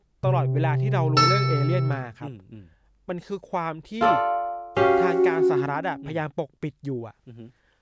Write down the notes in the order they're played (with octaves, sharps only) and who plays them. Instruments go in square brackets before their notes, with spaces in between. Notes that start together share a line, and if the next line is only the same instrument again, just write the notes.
[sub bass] C3
[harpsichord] A4
[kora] F4 A4 D5
[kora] C#4 G4 F5 [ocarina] F#4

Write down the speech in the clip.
ตลอดเวลาที่เรารู้เรื่องเอเลี่ยนมาครับอืมอืมมันคือความที่ทางการสหรัฐอะอืมพยายามปกปิดอยู่อะอืม